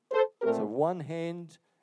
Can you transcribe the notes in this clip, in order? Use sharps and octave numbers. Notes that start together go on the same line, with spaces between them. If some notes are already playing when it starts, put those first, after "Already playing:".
A4 C5
A#2 A3 C4 G4 A#4